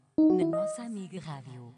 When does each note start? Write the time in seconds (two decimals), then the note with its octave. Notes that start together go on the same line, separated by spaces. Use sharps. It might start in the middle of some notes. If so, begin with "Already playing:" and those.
0.18 D#4
0.30 F#4
0.41 E4
0.53 D#5